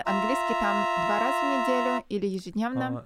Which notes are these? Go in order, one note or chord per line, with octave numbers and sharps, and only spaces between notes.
F4 E5 A#5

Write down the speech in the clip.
Английский там два раза в неделю или ежедневно?